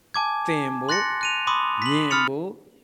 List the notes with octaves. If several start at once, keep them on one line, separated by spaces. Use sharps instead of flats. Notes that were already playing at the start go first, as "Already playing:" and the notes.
G#5 A5 D6 G#6
C6 F#6 A6 A#6 C#7
F#6 D#7 F7
B5 C6 D6 D#6
B6 F#7
B5 D#6 F6 A6 C#7 F7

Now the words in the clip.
သင်ဖို့မြင်ဖို့